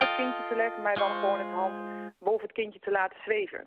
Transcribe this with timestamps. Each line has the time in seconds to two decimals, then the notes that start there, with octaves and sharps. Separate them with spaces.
0.01 F4 A4 D#5 F5 G5
0.96 G#3 F4 C5 C#6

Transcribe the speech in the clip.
het kindje te leggen, maar dan gewoon het hand boven het kindje te laten zweven.